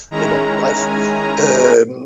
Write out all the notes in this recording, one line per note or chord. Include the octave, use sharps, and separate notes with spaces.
D#3 G#3 C#4 E4 A#5
G#5
A#5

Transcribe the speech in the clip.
Mais bon, bref, euh,